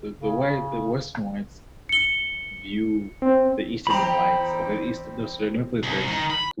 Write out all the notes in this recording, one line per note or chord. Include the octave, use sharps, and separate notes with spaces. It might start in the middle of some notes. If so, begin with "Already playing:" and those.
C#3
C#7 G7
C4
E2 C4 G4 A#5 B5
C2
D#3
B5